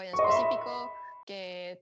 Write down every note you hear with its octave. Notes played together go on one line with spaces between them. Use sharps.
C#6
D#5
C6
E5
B5